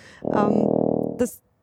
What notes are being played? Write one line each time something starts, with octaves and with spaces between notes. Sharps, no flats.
D#1